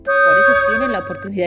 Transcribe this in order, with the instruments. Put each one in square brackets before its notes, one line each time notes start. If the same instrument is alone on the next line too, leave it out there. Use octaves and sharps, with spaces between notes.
[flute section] C#5 D#6 G6